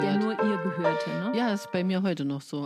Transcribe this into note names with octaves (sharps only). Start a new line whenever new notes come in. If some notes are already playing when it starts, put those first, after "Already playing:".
Already playing: G4 A#4
A4 C5
A#4 D5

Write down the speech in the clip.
Der nur ihr gehörte. Ne? Ja, das ist bei mir heute noch so.